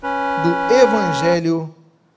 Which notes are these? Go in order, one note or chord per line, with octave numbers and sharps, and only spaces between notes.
C#4 B4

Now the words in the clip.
do Evangelho